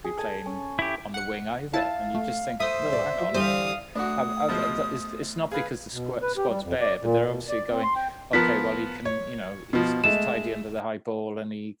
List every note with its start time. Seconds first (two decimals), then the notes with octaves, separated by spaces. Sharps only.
0.04 G#4
0.17 A4 G#5
0.46 C#4
0.79 E4 G4
1.14 F#5 C#7
1.73 E4 F5 A5
2.14 A3
2.60 A3 C5 E5 D#6
2.93 D5
3.34 D3 E3 G3 C5 F5 D#6
3.95 A3 D4 F#4 D#6
4.48 B2 F3 G#3
5.52 G#4 B4 F5
5.93 B2
6.22 B4
6.37 G4
6.49 G3
6.63 F2
6.80 D5
7.02 A#2
7.26 B2
7.49 D5
7.71 C4
7.83 C6
7.96 G5
8.33 F3 B3 A#4 B6
9.05 C#5
9.73 B2 F3
10.04 G#3 A3 E7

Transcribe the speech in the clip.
be playing on the wing either. And you just think, No, hang on. he- Have, have, that is- Uh, it's not because the squad, squad's bare, but they're obviously going, okay, well, he can, you know, he's he's tidy under the high ball and he